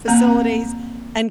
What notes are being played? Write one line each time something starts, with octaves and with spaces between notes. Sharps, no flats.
A#3 C4 A#5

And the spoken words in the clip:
facilities. And